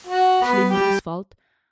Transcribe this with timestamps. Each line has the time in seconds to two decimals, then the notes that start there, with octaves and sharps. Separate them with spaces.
0.07 F#4
0.42 B3
0.70 G3 G4